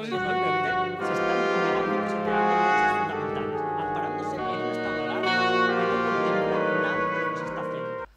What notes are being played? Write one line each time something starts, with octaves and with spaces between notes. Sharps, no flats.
G2 D3 F3 F#4
A2 F3 G#3 B3 D#4 F4 G4
G#2 F3 G#3 C4 F4
F#4 G#4
G2 D#3 G#3
G4 A4
G2 D#3 F#3 A3 D4 F#4 G#4
A#2 F#3 A#3 D#4 F#4
A#2 F3 A#3 F#4
F4 G4
A2 E3 G3 A#3 D#4
B4 C#5
E3 G3 A#3 D#4
A#4 C5